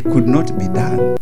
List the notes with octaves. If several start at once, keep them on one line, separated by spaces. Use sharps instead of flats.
B2 E4
B2 F#4
B2
F#3
B2 F#4
B2
B4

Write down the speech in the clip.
could not be done